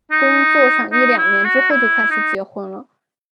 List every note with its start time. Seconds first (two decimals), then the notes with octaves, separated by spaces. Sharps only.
0.12 D#4
0.92 D#4
1.18 E4
1.45 F#4
1.71 E4
2.11 D#4